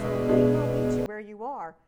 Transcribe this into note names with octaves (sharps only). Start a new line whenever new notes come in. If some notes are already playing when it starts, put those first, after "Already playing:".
Already playing: B2 G#3 D4 E5
B2 G#3 D4